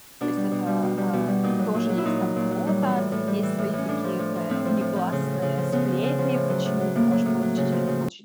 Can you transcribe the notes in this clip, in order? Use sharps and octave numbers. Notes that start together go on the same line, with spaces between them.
B2 D4
G3
B2
G3
B2
G3
B2
G3
A#2 D#4
F#3
A#2
F#3
E4
A#2 D#4
F#3
A#2
F#3
G3
E3
A2
A2
G3
E3
A2
A2 C#4
A2 D4
F3
A2
F3
A2 C4
F3
A2
F3
C#3
F3
C#3
F3
C#3 B3
F3
C#3
F3
A2
F#3
A2
F#3
A2 A#3
F#3
A2
F#3
C#3
F3
C#3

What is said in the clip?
То есть это э, тоже есть там квота, есть свои какие-то негласные сплетни, почему ты можешь получить или не получить.